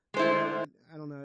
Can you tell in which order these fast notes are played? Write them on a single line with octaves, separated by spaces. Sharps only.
G#3 C5 E4 A3